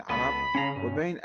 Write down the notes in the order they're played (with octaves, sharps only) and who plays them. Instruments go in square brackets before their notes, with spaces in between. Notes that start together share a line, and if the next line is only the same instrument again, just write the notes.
[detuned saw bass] C#2 [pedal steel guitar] B3 A4 D#5 [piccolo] B5
[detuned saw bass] C#3 [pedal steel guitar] C#4 F5 A#5
[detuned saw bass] G2 [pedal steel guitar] C#4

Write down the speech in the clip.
العرب وبين